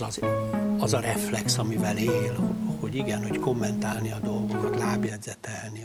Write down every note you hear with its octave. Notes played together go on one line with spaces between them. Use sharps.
A2 C#5
G#3
A2
G#3
B2
F#3 A3
B2 B4
F#3 A3
D#3
G#3
D#3 F#4
G#3
A2
G#3
A2 F#4
G#4
F#4
G#3